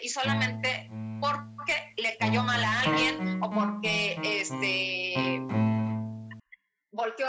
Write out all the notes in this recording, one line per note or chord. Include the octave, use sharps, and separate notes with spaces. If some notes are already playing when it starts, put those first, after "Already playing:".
A2
A2
A2
A2
D#3
F#3
G#3
E3
D#3
C3
C3
A2